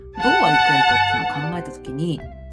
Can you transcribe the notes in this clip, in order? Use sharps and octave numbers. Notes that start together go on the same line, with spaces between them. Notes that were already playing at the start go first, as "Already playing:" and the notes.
F#5 A5